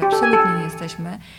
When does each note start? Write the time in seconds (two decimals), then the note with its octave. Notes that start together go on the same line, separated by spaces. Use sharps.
0.02 G4
0.13 A4
0.23 G#5
0.33 A4